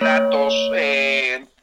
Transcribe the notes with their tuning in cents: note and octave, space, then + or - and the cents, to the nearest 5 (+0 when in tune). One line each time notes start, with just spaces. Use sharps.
A#3 -45 C#5 +0